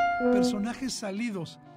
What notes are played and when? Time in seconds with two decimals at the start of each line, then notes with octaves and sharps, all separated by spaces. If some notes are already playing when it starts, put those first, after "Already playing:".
Already playing: F5
0.21 B3